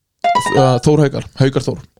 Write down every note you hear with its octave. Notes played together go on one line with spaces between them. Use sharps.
F5
B5
A#5
F#5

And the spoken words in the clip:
Þór Haukar, Haukar Þór